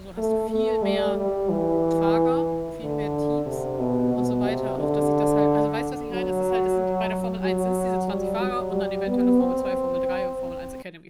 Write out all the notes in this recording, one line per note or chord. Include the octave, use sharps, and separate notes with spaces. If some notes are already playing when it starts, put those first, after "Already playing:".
A3
A3
G3
G3
E3
D3
C3
B2
B2
C3
D3
F#3
F#3
G3
F#3
G3
B3
C4